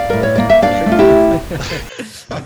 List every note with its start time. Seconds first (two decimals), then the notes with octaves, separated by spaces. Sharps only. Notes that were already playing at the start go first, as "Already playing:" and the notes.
Already playing: D5 F5
0.10 A2 A#4
0.23 C#5
0.36 A#3 D5
0.50 E5
0.62 D4 D5 F5
0.86 A3
0.92 F4
0.99 E4 G4